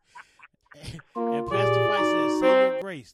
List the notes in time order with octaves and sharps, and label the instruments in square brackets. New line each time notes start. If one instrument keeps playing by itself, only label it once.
[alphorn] A#3 [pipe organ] F4
[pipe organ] A#2 G4 [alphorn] G#4 [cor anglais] D5
[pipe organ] D#4 F#4
[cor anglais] C4 [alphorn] C5